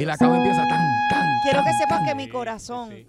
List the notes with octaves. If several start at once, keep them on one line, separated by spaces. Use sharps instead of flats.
B3 G#5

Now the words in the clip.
Y la cama empieza tan, tan. Quiero tan, que sepan tan. que mi corazón sí, sí.